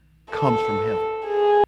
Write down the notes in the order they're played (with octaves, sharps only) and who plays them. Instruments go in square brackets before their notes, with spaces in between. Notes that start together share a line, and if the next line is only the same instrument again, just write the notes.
[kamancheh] A4
G#4